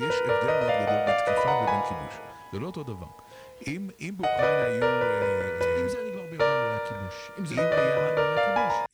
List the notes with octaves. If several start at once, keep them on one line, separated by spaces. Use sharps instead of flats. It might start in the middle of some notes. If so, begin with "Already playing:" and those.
Already playing: A#4
B4
A#4 D5
B4 D#5
D#5
D5 F5
D#5 F#5
D5 F5
B4 D#5
B5
F#5 A#5
G#5 B5
D#5 F#5
D5
B4 D#5
B4
A#4 D5
B4
B4
B4
B4
A#4 D5
B4 D#5
D5
B4 D#5
B4
A#4 D5
D5 F5
G#5 B5
A#5